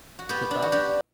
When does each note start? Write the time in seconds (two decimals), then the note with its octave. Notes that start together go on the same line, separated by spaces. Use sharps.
0.19 F#4
0.29 B3 G4
0.51 D4
0.62 F#4
0.72 D4 G4